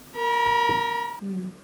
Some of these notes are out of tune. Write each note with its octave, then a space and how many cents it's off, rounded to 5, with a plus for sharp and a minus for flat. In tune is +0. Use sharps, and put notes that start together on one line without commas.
A#4 +0 B5 -45